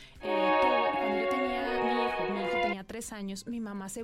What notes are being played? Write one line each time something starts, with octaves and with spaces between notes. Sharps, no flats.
D#4 F#4 C#5 G#5
C#4 F#4 C#5 F5
B3 F#4 A#4 D#5 G#5
F4 B4 F5